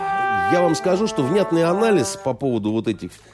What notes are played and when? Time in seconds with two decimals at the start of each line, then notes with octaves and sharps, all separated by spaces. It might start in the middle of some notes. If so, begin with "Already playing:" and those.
Already playing: G4
0.78 A3
1.66 G3